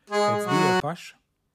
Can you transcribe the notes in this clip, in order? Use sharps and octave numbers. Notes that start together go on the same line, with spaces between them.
G#3 G#4
F#3 F#4